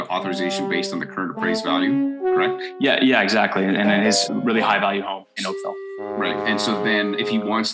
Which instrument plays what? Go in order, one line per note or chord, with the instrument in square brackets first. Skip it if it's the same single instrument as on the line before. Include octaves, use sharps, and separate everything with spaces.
[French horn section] G3
A3
C#4
F#4
[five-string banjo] D#3 F3 D4 D#4
B4 D5 F5
C#4
E3 G#3 C4
[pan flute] G4
[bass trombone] G#2
[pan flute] G#4
[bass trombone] G#2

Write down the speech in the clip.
authorization based on the current appraised value, correct? Yeah, yeah, exactly. And it is really high value home in Oakville. Right. And so then if he wants